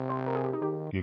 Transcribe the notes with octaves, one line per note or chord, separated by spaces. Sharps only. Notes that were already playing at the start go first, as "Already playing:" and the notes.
Already playing: C3
C5
A#4
G#4
G4
D#4
D#3 G4